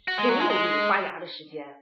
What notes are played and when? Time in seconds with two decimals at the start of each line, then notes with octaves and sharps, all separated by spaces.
0.08 F#4
0.18 G#3
0.29 F#3
0.40 G#3
0.50 G#3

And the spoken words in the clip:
总有你发芽的时间